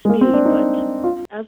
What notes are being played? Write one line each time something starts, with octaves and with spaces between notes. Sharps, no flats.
G#3
A#3
C4
D4
D#4
F4